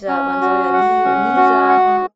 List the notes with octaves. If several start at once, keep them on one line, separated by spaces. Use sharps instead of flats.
C#4
F#4
F#5
C#4
F#4
F#5